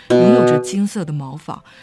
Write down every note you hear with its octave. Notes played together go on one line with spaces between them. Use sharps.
B2